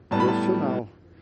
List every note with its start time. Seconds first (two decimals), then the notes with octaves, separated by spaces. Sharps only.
0.11 A2 G3 B3 A5
0.20 B5
0.28 A5